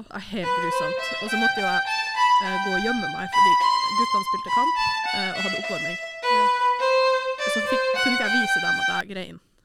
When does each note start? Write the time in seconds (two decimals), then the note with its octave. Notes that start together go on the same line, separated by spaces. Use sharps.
0.43 B4
0.71 C5
1.00 E5
1.29 G5
1.59 G5
1.87 A5
2.16 B5
2.46 G5
3.32 B5
3.61 C6
4.48 B5
4.77 A5
5.06 F#5
5.36 E5
5.65 E5
6.23 B4
6.80 C5
7.39 D5
7.67 C5
7.96 F#5
8.25 G5